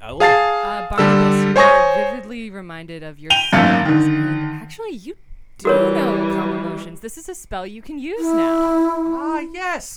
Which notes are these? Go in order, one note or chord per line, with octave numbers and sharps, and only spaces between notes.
G#4 F5 A5 A6 C7
D3 G3 A4 E6
C5 C#5 G#5 C#6 D#6 A#6
G5 D#7 F7 G7
G#1 F#2 A3 A#3 A6 C#7
D3 D#3
E3 G3 F#4 A#4 C#5
E4